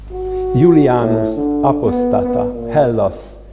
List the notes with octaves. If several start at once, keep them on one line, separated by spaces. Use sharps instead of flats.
F#4
A2
D3
B3
B3
A#2